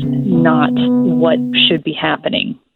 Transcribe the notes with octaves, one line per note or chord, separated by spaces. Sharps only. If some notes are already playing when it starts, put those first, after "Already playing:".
Already playing: C#3 B3
B3
B3